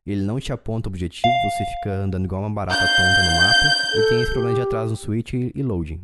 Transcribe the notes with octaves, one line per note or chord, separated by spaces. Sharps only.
F5
F5 G6
A4
G4